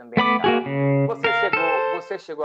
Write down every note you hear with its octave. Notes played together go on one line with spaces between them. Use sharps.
A3 B3 B5 D6
A#3 F#4 G#4
C#3
A#4 F5
A4 C5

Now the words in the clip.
ambiental? Você chegou, você chegou